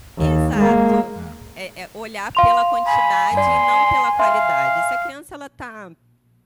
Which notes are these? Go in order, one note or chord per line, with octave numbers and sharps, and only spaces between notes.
D#2
G#3 A#3
F5 C6 F7
G#5 B5
D5 C6
E5 F5 C6